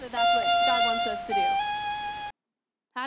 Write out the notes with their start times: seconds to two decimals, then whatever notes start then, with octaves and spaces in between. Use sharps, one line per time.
0.16 F5
0.45 F5
1.31 G5
1.59 G#5